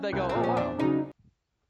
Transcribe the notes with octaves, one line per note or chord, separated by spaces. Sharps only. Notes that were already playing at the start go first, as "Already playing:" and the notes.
Already playing: C#4
C2
C4
A#2 F3
C#4
E2 D4
C#3 F#3 D#4